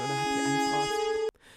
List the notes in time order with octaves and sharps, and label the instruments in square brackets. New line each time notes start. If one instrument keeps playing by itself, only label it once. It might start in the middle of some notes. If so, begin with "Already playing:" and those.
Already playing: [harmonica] G#4
[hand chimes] E4
C#4
E4
G#5
G#5
A4
A4